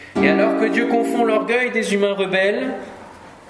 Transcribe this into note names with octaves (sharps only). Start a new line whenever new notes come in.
G3 C#4 E4 G4 F#5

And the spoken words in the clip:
Et alors que Dieu confond l'orgueil des humains rebelles,